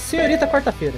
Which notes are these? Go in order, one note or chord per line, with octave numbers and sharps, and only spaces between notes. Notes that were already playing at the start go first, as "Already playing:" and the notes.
E5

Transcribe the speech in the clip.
Senhorita quarta-feira.